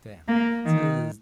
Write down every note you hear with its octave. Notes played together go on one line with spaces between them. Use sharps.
A#3
D#3